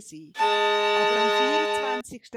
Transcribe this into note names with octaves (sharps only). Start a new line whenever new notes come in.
G#3 A5